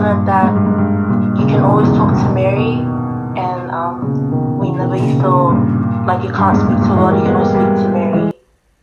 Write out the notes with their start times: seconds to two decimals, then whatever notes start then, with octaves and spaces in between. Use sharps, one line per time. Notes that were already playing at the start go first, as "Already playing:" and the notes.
Already playing: G2 A#2
0.11 G2
0.32 G2
0.43 G#2
0.55 G2
0.66 G#2
0.78 G2
1.09 G2 A#2
1.39 A#2 C#3
1.53 B2 D#3
1.68 C#3 E3
1.83 E2 G#2
1.98 G2
2.12 B2 D#3
2.26 B2 D#3
2.56 B2 D#3
4.02 A#2 C#3
4.32 B2 D#3
4.61 C#3 E3
4.81 B2 D#3
5.00 A#2 C#3
5.20 A#2 C#3
5.49 G2 A#2
6.38 G2
6.52 E2 G#2
6.67 G2 A#2
6.81 G2 A#2
6.96 E3 G#3
7.10 G3 A#3
7.25 G#3 B3
7.40 G3 A#3
7.55 G3 A#3
8.13 E3 G#3